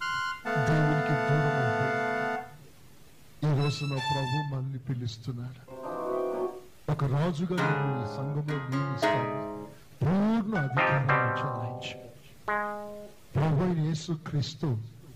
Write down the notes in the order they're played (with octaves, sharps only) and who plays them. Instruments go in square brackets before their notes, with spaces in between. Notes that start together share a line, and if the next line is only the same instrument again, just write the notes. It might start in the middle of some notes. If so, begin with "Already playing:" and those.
[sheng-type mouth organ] C6 F6 F#6
A3 B3 F5 F#5 A5
[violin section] E6
A5
[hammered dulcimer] C3 C5
E3 F3 D4 D#4
C4 F#4
B3 E5 F#5 G5
B2 F#3 A#3
[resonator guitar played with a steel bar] G#2 C#3 G3 D4 G#4
F2 G#4
F3 C#4
G#2 D#4 G#4 D5 E5
[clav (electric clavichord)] F#5
F3 C4 D#4 F4 G4
B2 G3 C4
G#3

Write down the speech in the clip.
దేవునికి దూరం అయిపోయాడు ఈ రోజున ప్రభు మనల్ని పిలుస్తున్నాడు. ఒక రాజుగా నిన్ను ఈ సంఘంలో నియమిస్తాను. పూర్ణ అధికారాన్ని చెలాయించు. ప్రభు యేసు క్రీస్తు